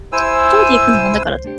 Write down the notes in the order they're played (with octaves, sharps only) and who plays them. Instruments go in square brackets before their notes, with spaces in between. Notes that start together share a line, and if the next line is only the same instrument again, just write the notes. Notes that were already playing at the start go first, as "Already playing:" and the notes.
[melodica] E4 C5 G#5 E6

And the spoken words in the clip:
人で行くのもなんだから